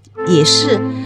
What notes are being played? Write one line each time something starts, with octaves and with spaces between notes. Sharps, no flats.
A2 C4 A4